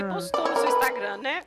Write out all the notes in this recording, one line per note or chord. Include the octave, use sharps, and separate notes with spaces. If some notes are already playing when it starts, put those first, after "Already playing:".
Already playing: C#5
D5
C#5
A#4
B4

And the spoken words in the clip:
ah. postou no seu Instagram, né?